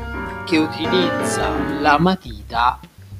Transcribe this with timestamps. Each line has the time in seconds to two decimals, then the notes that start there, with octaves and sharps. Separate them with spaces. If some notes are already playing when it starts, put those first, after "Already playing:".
Already playing: A#3 A#4
0.14 G2 F#3
0.49 A#2 F#3
0.84 A#2 F#3 A#3 A#4
0.93 C4 C5
1.02 D4 D5
1.19 A#2 F#3 A3 A4
1.31 G4
1.43 D#4 D#5
1.55 F#2 D3 F#3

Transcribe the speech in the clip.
che utilizza la matita,